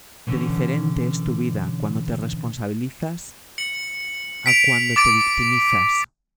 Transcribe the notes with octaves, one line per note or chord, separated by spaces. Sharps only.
B2 D3 E3 C#4
C#7 F#7
B6 D7 F7
D6 A6 D7